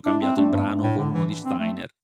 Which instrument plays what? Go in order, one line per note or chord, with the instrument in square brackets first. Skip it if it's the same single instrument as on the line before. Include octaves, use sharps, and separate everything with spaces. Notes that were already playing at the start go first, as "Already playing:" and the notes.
[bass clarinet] D4 [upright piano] E4
[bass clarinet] C4
[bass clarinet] A3 [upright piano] D4
[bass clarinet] G2
A2
D3
E3
C4
A3